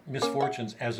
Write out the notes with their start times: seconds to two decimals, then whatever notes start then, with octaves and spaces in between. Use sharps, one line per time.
0.22 A#3 C#4
0.40 E5 F#5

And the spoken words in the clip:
misfortunes as